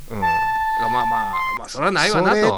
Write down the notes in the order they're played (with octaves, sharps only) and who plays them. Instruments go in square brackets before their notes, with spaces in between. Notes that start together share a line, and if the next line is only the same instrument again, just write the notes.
[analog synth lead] A5
C6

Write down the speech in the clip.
うんまあまあまあそれはないわそなと。